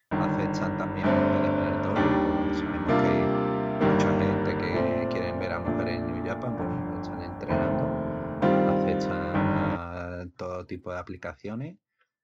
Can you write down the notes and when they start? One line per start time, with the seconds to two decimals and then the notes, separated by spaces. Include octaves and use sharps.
0.11 G1 G2 D#3
1.03 G1 G2 D3 A3 C4
1.96 D#2 D#3 G3 D4
2.88 C3 G3 A#3 D4 F4
3.81 G1 G2 D#3 G3 A#3
4.73 A#2 A3 C4
5.65 A#1 A#2 A3 D4
6.57 G1 F2 D3
7.49 F1 D#2 D#3 A3 C4
8.42 G2 D#3 G3 C4 F4
9.34 G1 G2 D#3